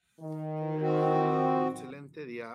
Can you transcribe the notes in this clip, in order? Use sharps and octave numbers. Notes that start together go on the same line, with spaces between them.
D#3
C4 F#4